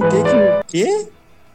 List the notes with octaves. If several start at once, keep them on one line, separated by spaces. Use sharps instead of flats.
G#2 E3 G#3 B4
D5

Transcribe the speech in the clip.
O que que... Que?